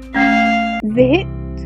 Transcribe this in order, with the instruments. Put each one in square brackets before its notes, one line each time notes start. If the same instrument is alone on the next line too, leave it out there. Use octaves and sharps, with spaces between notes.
[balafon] A3 C#4 [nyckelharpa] F5